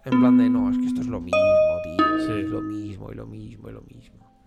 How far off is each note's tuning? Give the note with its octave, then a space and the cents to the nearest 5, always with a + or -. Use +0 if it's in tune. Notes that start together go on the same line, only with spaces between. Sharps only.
B3 +30
D#5 -5
D#4 +25